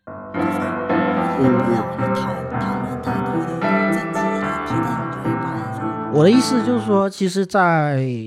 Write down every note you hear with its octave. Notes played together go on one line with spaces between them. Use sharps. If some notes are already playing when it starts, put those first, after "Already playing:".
G1
G2 F3 B3 E4
G1
G2 F3 B3 E4
F2
C3 G3 C4
F2
C3 G3 C4
E1
D2 C3 G3 B3
E1
D2 C3 G3 B3
E3
G3 D4 A4 E5
E3
G3 D4 A4 E5
D2
C3 E3
D2
C3 E3
A2
E3 A3 D4
A2
E3 A3 D4
A2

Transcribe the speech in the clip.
就说我们其实不想去谈谈论太多的政治的议题，但是你就会发现说，我的意思就是说，其实在，